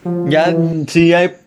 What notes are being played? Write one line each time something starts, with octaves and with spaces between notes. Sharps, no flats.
F3
E3